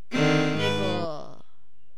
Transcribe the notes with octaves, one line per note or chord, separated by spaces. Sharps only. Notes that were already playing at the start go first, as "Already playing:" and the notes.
D3 D#3 C4
G#2 B4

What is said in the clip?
那个